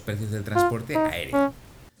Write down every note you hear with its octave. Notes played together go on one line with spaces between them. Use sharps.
F4
D#4
C#4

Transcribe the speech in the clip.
precios del transporte aéreo.